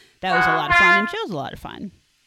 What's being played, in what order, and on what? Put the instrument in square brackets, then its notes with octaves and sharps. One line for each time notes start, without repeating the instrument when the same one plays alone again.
[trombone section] B2 G#3 F#4
F4